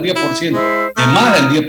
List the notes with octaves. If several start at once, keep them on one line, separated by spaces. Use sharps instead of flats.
E4
G#3 E4 C5
A3 A#5 D#6 F6
F#3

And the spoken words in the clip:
10%, de más del